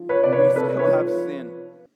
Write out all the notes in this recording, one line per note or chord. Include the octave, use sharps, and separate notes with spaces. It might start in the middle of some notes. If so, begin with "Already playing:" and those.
Already playing: F3
B4 C#5
C3 D5
B4 C#5
C3 A4 B4
B4 C#5
F3